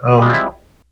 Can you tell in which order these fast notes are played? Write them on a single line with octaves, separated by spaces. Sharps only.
G3 G#3 F4 C4 E4